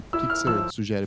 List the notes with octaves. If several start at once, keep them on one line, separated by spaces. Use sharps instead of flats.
E4 E6
F6
F3 E6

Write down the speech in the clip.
o que, que você sugere